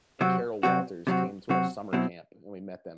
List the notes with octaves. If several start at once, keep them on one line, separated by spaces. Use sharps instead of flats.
C3 F#3 C4 F#4
C3 F#3 C4 F#4
C3 F#3 C4 F#4
C3 F#3 C4 F#4
B2 F#3 C4 E4